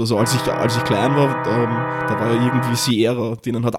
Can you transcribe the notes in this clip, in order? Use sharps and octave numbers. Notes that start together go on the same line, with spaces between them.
C3 E3 D#4 B4